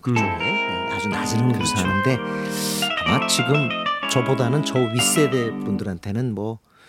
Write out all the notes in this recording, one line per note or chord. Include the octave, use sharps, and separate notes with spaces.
G#3 C4 E4 A4
A#4
G#3 B3 D4
B4
C5
D#3 G3 A#3
F5
E5
D#5
F3 A3 C4 D#4 D5
E5
F5
E5
D#5
D5
G#3 C#4 E4 C#5
E5
D3 G3 B3 D4 F5
E5
D#5